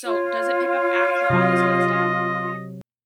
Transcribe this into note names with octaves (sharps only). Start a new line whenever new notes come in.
F4 C#5
C3 F#3 D#5